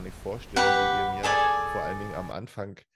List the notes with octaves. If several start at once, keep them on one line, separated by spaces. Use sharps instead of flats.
G4 B4 F#5
G#4 A4 D5 G#5